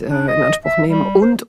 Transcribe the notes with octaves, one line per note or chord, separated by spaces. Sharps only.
D4
D#5
E5
G3
C5